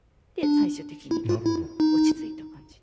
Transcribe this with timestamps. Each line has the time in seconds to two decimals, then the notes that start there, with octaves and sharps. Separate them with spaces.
0.43 D4
1.11 E4
1.29 F4
1.46 E4
1.80 D#4